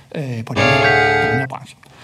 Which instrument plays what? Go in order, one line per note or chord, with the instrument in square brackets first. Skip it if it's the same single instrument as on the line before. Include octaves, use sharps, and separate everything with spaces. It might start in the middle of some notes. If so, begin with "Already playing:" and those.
[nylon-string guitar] D2 A2 [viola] G#4 F5 [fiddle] C#5 D5
[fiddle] F#5 [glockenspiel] G6 B6